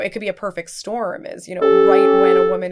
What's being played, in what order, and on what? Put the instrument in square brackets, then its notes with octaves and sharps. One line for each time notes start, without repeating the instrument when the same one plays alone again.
[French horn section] C#4 G4 [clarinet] A4